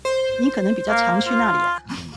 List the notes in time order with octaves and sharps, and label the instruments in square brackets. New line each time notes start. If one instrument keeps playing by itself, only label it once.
[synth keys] C5
[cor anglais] A#3
F4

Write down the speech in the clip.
你可能比较常去那里啊，